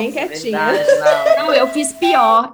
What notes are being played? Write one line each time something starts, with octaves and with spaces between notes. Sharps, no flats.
D5
E5
G5